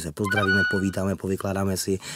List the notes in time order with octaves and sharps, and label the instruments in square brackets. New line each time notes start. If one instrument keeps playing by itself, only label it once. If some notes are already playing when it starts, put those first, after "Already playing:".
[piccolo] C6
F#6
G5
D#6
F#6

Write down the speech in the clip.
se pozdravíme, povítáme, povykládáme si